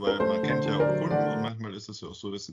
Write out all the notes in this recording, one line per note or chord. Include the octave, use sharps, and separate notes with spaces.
A#4
A3 C5
D3
C5
D3
A#4 D5
F#3
A3 D5 F#5